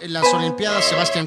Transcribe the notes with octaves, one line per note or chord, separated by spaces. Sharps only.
B3 B4 C5 G#5
D#2 C#5 D#5 E5 C6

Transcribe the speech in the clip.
en las Olimpiadas, Sebastián